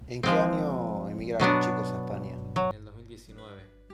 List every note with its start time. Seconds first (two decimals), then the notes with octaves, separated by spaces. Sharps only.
0.23 F3 G#3 C4
1.40 B2 F#3 B3 D4
2.56 F#3